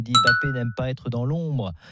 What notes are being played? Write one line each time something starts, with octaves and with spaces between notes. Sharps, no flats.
E6
F#6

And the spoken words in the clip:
dit Mbappé n'aime pas être dans l'ombre.